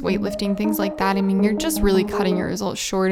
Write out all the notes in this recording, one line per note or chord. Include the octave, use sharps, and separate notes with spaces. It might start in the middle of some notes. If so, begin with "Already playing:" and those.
Already playing: C#4
G#3
D#5
D#5
D#4
D#5
A#4
A#4
G#3
D#4
G#3
G#3
G#3
D#4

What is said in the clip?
weightlifting, things like that, I mean, you're just really cutting your results short.